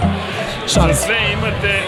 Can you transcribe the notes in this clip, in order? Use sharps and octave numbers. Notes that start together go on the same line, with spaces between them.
F2 E3 G3 F5
E5
C2 C3 E3 G3 E5
D5
E5